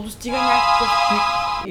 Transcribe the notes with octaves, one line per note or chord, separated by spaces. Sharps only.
F5 G#5 B5 C6 D#6 E6